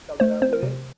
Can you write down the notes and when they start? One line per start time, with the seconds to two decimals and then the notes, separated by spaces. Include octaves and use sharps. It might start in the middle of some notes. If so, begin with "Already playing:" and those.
0.20 A3 C5
0.42 C4 C5
0.53 A#4
0.63 C3